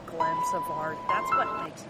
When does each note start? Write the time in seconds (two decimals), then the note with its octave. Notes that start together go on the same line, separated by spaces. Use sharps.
0.20 B5
1.09 C6
1.32 E6